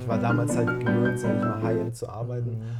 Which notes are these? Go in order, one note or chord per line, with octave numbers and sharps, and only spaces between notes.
G3 B3
D3 F6
F3 B3 D4
B2 F6
G3 B3 D4 G6
B2 G6
G3 B3 D4
A2 E6
F3 A3 C4